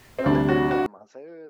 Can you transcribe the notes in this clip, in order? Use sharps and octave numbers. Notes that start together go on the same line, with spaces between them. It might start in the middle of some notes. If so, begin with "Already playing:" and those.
C4
D2 C3 G3 D4
F#4
F#4